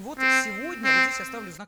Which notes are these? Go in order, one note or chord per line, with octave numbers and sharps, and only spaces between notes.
C4
C4